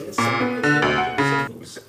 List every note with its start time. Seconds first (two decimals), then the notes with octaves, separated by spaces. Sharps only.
0.18 A#2
0.40 B3
0.63 D3
0.82 D2
0.98 F#5
1.18 C#3